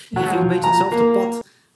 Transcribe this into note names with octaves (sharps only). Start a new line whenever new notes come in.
F#3
F3
A#5
A#3